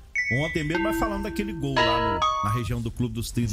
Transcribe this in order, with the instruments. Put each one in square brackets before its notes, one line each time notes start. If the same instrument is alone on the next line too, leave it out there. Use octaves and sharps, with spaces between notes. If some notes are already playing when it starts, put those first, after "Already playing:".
[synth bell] B6 C#7
E4
[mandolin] E4 A#4 B5 [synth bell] D#5 A#5
[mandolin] C#6 [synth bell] D#6